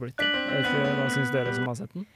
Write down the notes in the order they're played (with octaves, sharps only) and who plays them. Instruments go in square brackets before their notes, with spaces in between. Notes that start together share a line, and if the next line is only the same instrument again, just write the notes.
[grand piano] D4 [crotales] F#6 B6 F#7
[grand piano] C4
C4
[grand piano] B3 [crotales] F#6 B6 F#7
[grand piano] A3
B3
[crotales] F#6 B6 F#7
[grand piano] G3